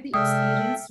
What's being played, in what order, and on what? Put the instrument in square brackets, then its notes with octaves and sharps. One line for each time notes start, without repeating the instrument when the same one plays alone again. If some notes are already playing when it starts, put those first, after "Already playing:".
[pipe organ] C3 D5 F6 [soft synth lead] G#3 [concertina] A4 E5 G5 [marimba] D#6